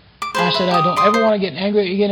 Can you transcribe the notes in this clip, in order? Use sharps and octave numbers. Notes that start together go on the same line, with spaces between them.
D6
G#4 B4 C5
B4 E5
G4 D#6
D5 C6 D#6
C5